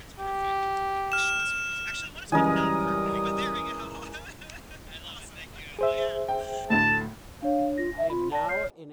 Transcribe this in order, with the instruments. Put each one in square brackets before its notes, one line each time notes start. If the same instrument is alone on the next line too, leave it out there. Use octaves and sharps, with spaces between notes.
[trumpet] G4
[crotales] F6 E7
[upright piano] C#2 F#2 E3 [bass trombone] G3 [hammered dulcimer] A#4 D#5 G#5 [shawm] D#6
[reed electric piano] G#4 C5 E5
[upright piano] G5
[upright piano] D2 A2 [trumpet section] A5
[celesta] D4 C#5 [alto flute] F5
[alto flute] F4 [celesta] A#6
[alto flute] E5
[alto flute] F4 [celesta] B5
[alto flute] D5 [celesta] A5 A#6
[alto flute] C#5 [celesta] F6 G6 C7